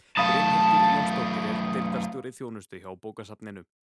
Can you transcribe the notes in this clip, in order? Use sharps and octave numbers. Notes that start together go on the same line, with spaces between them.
F#2 A3 F5 A5 B5 D#6